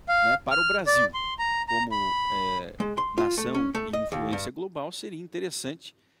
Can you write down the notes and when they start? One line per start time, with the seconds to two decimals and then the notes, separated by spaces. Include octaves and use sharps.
0.09 F5
0.51 F6
0.87 D5
1.14 C6
1.39 A#5
1.68 A#5
1.92 B5
2.80 G#3
2.98 C6
3.18 F4
3.38 A3
3.54 C#4
3.75 A3
3.93 D#5
4.12 D#2
4.33 G2